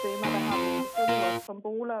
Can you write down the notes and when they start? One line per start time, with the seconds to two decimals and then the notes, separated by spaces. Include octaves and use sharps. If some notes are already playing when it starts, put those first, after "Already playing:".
Already playing: C5
0.25 A#3 D#4
0.52 C4 F4 C5
0.95 F5
1.09 F4 A#4